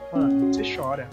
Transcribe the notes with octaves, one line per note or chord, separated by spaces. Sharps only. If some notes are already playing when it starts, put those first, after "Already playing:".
Already playing: C#5
C#4
F#4